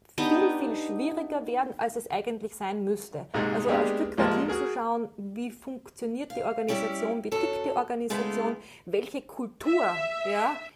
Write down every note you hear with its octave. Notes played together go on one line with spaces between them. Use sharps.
B3 D4 D#4 G4
A#1 G#2 C3 D#4 G#4
G#3 A#3 B3 D4 G4 G#4
A1 F3 G3 G#3 A#3 A5
F#4 G#4 A#4
F5
G3 C#4 E4 G4 D5
F#2 F#3 A4
C#3 G#3 A3 B3 E4
E5